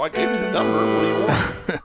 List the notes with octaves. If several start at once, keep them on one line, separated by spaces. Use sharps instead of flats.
A3 B4 F#5
A2 G4 B4